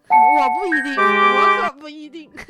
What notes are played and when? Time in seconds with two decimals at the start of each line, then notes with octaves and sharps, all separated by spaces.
0.10 F#5 A5 C#7
0.72 G6 G#6 A#6
0.98 G#3 G4 D6